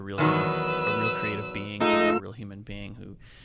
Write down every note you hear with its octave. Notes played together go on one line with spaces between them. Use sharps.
E2 D#3 F#3 B4 E6
G#3 A3 D#4 F4 E6